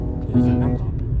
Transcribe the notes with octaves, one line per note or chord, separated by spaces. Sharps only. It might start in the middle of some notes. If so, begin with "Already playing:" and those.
Already playing: E1 E2 B2
F1 E2 B2 B3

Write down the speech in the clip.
にできる。なんか